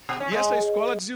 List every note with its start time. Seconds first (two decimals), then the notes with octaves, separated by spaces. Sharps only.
0.09 B2
0.20 C#4
0.32 G#3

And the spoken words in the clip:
E essa escola dizia